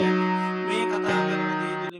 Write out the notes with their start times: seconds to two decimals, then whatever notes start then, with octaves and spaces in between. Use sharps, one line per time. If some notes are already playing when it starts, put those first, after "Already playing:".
Already playing: F#3 D#4
1.08 D#3 F#3 D#4